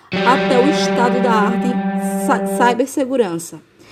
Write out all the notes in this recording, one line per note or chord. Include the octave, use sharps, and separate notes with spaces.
F#3 G3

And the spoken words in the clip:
até o estado da arte em cibersegurança.